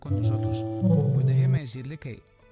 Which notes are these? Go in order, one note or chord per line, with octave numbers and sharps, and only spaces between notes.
G2
A2
F#3
E3
D3
C3